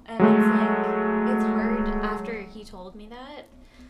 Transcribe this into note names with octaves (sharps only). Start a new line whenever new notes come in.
F#3 G#3 A3